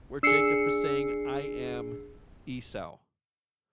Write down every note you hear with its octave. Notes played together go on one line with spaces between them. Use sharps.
D4 G#4 E6 C7 C#7